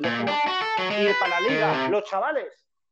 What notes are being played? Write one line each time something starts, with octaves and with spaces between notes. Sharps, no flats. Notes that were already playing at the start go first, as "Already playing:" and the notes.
A#2
D4
F#4
A4
F#3
G#3
B4
C5
D#3
C3